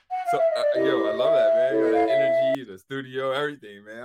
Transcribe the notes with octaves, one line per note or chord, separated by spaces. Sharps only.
F#5
F5
E5
D#5
D5
E4 G4 A#4 D#5
E5
E4 A4 C#5
D#5
F5
E5